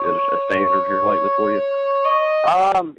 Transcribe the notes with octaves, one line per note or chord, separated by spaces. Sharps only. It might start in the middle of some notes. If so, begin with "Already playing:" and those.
Already playing: C#5
C#5
D#5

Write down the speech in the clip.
a, a standard here lately for you? Um,